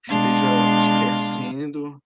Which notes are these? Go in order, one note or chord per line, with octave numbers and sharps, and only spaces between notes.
B2 G#3 D4 F5 C6